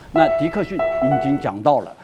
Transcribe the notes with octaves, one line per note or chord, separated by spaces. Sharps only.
E5
E5
E5
F#5